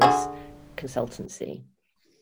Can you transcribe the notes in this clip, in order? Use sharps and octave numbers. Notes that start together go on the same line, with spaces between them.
D3 F#4 G#4